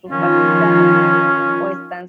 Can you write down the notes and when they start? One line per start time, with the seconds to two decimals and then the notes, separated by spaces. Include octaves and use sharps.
0.11 D#3 F3 C#4 F4